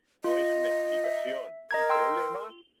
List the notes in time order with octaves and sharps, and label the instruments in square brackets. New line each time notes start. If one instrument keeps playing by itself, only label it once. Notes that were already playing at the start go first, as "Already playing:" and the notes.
[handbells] F4 [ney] D#5
[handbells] E5
[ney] A#4 [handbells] D#5 A#5 G#6
[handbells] G5 C6 E6